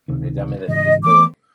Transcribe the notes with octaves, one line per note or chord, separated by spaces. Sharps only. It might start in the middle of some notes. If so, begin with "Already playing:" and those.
C#2 C3 D#3
G#2 C#3 E3 D#5
E3 A3 B3 D6